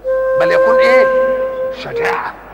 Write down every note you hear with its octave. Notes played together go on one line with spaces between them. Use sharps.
C5
A#4